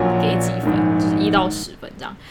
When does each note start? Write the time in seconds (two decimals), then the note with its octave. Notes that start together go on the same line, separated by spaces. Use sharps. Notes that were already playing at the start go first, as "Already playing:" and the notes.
Already playing: A#1 A#2 F#3 C#4 F#4
0.63 A#1 G#2 D#3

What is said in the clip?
给几分？就是一到十分这样。